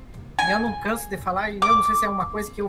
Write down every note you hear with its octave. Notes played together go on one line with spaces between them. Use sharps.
G#5
D6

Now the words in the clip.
e eu não canso de falar, e eu não sei se é uma coisa que eu